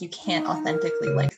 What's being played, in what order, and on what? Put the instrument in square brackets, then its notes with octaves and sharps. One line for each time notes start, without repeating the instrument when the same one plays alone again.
[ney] D#4
A#4
[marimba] C#3